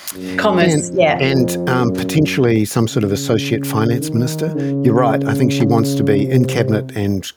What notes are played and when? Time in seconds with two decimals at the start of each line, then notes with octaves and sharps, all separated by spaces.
0.13 F#2
0.68 F2
1.24 F2
1.79 F#2
2.90 C#3
4.01 D#3
4.55 C#3
6.22 C3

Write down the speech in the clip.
Commerce, and, yeah. and um, potentially some sort of associate finance minister. You're right. I think she wants to be in cabinet and